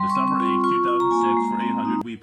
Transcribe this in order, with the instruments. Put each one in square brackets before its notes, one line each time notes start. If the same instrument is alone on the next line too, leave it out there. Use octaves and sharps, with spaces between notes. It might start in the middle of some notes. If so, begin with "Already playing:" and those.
Already playing: [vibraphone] G3 C6
C#6
C4
C#6
F4
C#6
F4 C#6
F4
A#5
A#3 G#5
A#5
G#3
C4
D#4